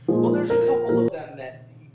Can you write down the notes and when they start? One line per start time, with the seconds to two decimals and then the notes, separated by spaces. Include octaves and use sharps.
0.08 A#2 F3 G#3
0.50 A#4
0.89 A#2 F3 A#4